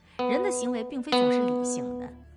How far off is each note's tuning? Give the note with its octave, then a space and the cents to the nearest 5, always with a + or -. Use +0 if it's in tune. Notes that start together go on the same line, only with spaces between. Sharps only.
B3 +10
B3 +0